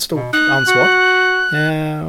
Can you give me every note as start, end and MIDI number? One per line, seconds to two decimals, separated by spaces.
0.14 0.29 47
0.33 0.54 63
0.33 1.69 90
0.68 1.48 66